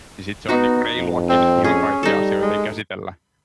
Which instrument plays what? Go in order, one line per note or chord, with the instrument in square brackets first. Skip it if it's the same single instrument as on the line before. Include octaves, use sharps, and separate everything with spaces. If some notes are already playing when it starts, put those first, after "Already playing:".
[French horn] B3 [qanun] D#4 F#4
[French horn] F2
[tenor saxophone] C4
[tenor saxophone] C#4 [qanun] G#4
[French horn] G3 [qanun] D#4 A4
[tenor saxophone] G#3